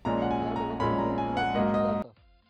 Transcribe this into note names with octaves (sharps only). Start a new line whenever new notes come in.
A#1 A#2 G#3 C#4 A#5
F#5
G#5
A#5
A#1 A#2 G#3 C#4 B5
A#5
G#5
F#5
G#2 F#3 A#3 D#5
D#5